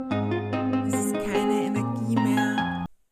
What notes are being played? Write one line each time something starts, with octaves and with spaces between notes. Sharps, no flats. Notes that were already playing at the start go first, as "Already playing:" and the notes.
Already playing: C4
G#2 D#4
F4
C4 D#4
C4
G#3 C4
D#4
C4 G#4
A#2
C4 A#5
G#5
F2 G#5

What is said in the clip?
Es ist keine Energie mehr